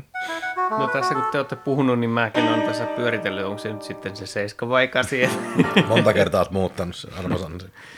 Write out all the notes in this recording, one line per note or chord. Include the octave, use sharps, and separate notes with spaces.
F#5
E4
F#5
F#4
A3
B4
F#4
A4
G3 D4 D#4
G3 A3 C4 D4 F4
A#2
A1 G2 A4 D5 F6
D4 D#4